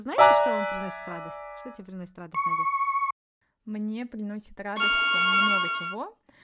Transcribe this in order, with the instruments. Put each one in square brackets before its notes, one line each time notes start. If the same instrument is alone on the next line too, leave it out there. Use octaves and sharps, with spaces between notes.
[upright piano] D5 E5 G#5 A#5 D6 F#6
[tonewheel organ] C#6
[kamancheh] C#6 F6